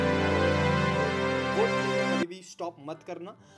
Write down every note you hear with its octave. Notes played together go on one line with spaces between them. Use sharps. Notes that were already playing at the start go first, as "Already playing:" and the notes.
Already playing: F2 D3 G3 B4 C5
C3 G3
C5
C5